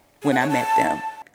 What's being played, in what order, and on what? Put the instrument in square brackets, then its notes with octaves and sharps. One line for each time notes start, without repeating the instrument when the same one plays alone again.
[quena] G#4
F#5
C#5
A5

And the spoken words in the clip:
when I met them.